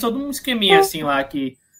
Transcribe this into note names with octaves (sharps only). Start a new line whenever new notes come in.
G4